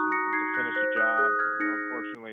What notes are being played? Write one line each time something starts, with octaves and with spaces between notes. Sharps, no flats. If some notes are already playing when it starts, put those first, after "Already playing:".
Already playing: D#4 F#4 A#5 C#6 D#6 F#6
A#6 C#7
D#4 G#6 C7
F#6 A#6
C5 F#6 A#6
D#6 F#6
G#4 D#6 F#6
F6 G#6
D#4 A#6 C#7